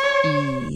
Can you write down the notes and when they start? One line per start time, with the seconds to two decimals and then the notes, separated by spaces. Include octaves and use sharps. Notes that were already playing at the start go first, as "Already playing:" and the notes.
Already playing: C#5